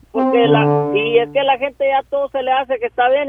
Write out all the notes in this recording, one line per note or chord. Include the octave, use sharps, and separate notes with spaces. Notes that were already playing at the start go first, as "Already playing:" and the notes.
C4
D3